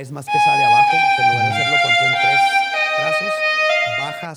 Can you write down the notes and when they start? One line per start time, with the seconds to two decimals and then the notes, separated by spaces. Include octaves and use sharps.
0.29 G#5
0.91 G5
1.53 F5
2.15 G5
2.77 D#5
3.39 D#5
3.70 F5